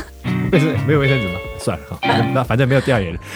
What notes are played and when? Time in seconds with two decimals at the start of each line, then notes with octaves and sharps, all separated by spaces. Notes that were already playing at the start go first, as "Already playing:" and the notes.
0.24 F#2 B2 D3 F3 F#3
0.53 C4 D#4
0.73 G#2 C#3
1.04 A4 C#5
2.03 C2 F2 C#4 F4 D5 G5